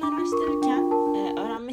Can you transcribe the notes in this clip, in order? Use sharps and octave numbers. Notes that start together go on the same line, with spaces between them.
D4 D6
F4
A#4 C#6
D4
D4 G5
F4
A#4 A5
D4